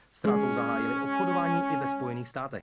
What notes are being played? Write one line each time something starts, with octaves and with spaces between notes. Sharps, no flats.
G#3 C#4